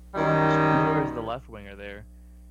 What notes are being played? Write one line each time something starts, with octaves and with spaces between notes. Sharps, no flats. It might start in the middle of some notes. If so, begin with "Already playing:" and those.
F#2 D#3 G3 D#5